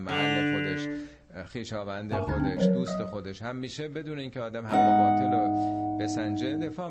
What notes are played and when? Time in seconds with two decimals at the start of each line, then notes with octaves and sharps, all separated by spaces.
0.09 D3
2.11 G2 A#2 A3 A#4 G#5 C#6
2.27 D2 D3 D4 D#4 F6 G#6
2.40 C4
2.57 F3 F#3 A#4 C#5
2.87 F#3 D#5 D#6
4.69 E2 G#2 D#4 F#5